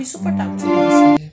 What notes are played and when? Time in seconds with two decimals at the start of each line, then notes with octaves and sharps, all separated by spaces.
0.18 G2
0.63 D4 F4 F5